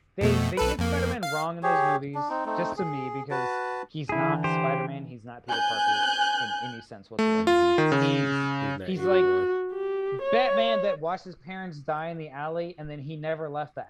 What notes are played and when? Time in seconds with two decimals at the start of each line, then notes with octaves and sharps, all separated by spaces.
0.21 F2 B2 A3
0.57 B1 A4 B4
0.79 F2 A#3
1.23 F5
1.63 G4 G#4 C#5
2.15 D4
2.29 C4 D#4
2.46 A3 C4 D#4
2.77 G#4
3.31 F#4 B4 A5
4.09 D3 E3 E4 G#4
4.44 G4 C5
5.49 G#5 F#6 G6
7.19 A3
7.47 F4
7.78 D#3
7.92 C#3
9.00 F#4
9.72 G4
10.22 C#5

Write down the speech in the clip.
They they did Spider-Man wrong in those movies, just to me, because he's not Spider-Man. He's not Peter Parker in any sense whatsoever. Mm-hmm. He's He's not. He's like- one. Batman that watched his parents die in the alley, and then he never left the